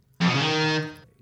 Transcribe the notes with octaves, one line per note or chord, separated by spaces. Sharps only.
F2
B2
C#3
D#3